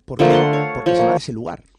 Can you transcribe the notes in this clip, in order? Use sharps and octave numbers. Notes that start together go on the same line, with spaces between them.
D3 F3 A3 A#3
F5 F#5 A5 C6
C#5
F3 C#5
A#3